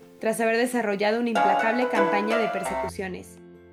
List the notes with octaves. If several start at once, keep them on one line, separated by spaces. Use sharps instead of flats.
D3 G#3 C#4 F5
E5 F#5
B4
D3 E4 B4
D5 E5 F5
C3 A3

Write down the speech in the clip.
tras haber desarrollado una implacable campaña de persecuciones.